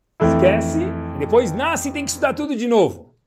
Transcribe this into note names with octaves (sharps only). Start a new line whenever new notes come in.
F2 E3 A3 E4